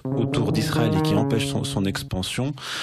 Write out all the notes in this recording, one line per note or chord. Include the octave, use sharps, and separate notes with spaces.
C3
C#3
D3
E3
D#3
D#3
D#3
C#3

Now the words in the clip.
autour d'Israël et qui empêchent son, expansion,